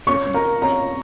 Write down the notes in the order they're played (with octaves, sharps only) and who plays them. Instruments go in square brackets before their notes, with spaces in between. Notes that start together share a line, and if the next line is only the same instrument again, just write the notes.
[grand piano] C#4 [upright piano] C#6
[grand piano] A#4 [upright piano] A#5
[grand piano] C#4 [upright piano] A#5